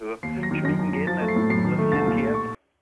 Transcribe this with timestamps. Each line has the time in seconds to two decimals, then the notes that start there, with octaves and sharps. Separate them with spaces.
0.23 D#2 C7
0.37 F#3
0.43 A#6
0.51 D#3
0.65 F#2 A#6
0.79 F#2
0.93 F#2
1.07 F3 A6
1.21 A3
1.28 C7
1.36 A2
1.50 F#2 C7
1.64 D#3
1.78 A3
1.92 C2 A6
2.07 A#2
2.20 A3
2.34 C#6